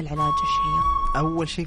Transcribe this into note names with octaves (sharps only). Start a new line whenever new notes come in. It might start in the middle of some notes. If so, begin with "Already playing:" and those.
C#6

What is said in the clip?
العلاج إيش هي؟ أول شيء